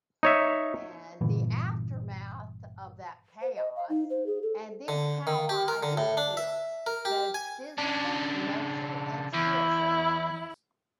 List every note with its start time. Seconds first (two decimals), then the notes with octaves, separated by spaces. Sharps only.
0.23 D#4 C#5 E5
1.21 G1 A#2 D3 E3
3.42 C5
3.56 D#5
3.76 F5
3.89 D#4
4.10 C5
4.26 G#4
4.42 A4
4.88 D3
5.27 D#3
5.49 G4
5.68 A#4
5.83 D3
5.97 A2
6.17 D4
6.37 E5
6.87 A#4
7.05 G4
7.34 G#5
7.78 C#3 D4
9.34 E2 E4